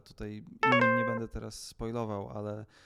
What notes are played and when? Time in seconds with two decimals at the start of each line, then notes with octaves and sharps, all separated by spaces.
0.63 A4
0.72 C#5
0.81 C5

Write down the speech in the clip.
Tutaj innym nie będę teraz spoilował, ale